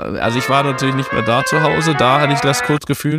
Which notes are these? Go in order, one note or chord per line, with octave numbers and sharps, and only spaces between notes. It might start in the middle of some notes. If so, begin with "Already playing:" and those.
F#2 C#3 F3 A#4
A4
A#4
C5
C5
C#5
C5
B4
A4
G#4
F#4
E4
A#3
B3
B2 G3 B3